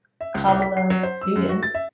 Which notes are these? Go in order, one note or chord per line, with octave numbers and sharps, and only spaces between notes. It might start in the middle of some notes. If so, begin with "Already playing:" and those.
E5
C#2
C2
B6
C7
F#3
C5
E6
F#2
F#4
A6
E5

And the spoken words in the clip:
Kabbalah students.